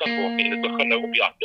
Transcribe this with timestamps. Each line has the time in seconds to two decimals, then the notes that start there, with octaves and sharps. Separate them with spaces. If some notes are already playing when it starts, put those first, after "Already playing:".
0.06 A#3